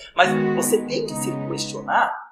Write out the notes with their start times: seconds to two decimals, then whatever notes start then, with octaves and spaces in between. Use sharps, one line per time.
0.21 D#3 G#3 B3 F#4
1.06 C#3 G#3 B3 D#4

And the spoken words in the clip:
Mas você tem que se questionar